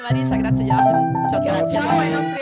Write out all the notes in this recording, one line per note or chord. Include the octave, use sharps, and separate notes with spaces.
C3
C2
C3
C3 A5
G5
E5
E3 G5
C3 A5
G5
G2 E5
E3 D5
E5
G2 A5
E3 G5
E3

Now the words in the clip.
Marisa, grazie Jochen. Ciao ciao. Grazie ciao ai nostri